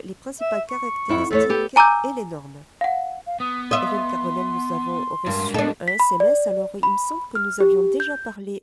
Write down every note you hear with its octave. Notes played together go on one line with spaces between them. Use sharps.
E5
C#6
F2 E4 F#5
E2 A3 A4 C#5
B3 G4
G#5 A#5 D6 E6 G6
F5 F#5
F5
B3 D#6
D#5 E5 C6
G2 F#3 G#3 A#4
D4 A4 D#5
B6
B5
D5
B5
F6
G4
G6